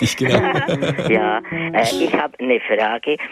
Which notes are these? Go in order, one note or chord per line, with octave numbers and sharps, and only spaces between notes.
F#3 E4
C#3
F#3 E4
E3
C#4 F#4